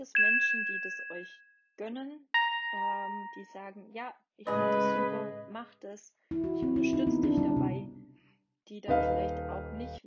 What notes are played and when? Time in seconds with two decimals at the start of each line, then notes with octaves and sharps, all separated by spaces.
0.15 G#6 E7
2.34 A#5
4.47 A2 C#3 G#3 G#4 B4 D#5
6.31 E4
6.44 F#4
6.62 C4
6.76 E4
6.93 D#4
7.07 B3
7.23 D4
7.37 G3
7.57 C3
8.87 D#1 D#4 B4 F5